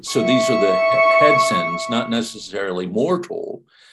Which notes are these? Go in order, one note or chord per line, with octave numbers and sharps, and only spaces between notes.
E5 C#6